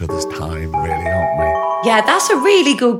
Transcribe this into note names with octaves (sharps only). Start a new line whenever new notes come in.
D#4 G4 C#5
G4 B4 G#5
G5
E5
G#5
G4 C#5 E5
G#5
C#6
B5
C#6
B5
C#4 G4 C#5 B5
C#6
B5